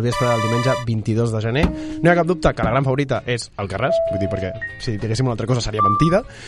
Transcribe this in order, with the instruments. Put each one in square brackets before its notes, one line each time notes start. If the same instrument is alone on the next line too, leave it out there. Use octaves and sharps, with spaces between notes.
[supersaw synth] D5 B5 D6
[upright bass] D#4
D3
[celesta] E5
A#6
D6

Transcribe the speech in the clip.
vespre del diumenge 22 de gener. No hi ha cap dubte que la gran favorita és el Carràs, vull dir, perquè si diguéssim una altra cosa seria mentida,